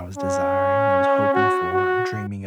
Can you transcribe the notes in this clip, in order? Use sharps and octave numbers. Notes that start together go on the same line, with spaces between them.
C#4
F#4
F#4